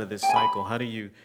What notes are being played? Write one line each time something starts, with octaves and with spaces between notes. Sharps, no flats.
G5
G#5
B5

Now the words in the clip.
of this cycle? How do you